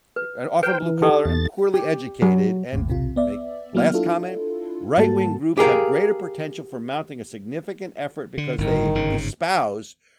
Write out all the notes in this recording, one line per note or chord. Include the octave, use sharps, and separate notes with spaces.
B4
B4 C5 G5 A#5
E3
D#4 G4 A4
E2 A6
G4
F#3
G#1 D#2 A2
B1 C3 F4
B3 D5 E5
F#3 A#3 B3 E4 F6
D4 E4 F4 A4
G#2 G3 A#3 F#4 A4 A5
G4 G#4 A#4 F5
D3
G1 A2 D#3
G1 G#2 C#3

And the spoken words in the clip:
often blue collar and poorly educated. And make last comment. Right wing groups have greater potential for mounting a significant effort because they espouse